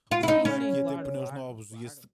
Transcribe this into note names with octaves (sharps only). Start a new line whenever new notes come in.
F4
E4
D#4
C#4